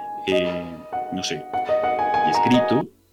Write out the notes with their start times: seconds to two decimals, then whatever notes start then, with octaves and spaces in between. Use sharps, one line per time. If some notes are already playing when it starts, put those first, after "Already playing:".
Already playing: G#5
0.32 D#5
0.93 F#5
1.53 F#5
1.69 D#5
1.83 F#5
1.99 G#5
2.14 G#5
2.34 A#5
2.54 D#5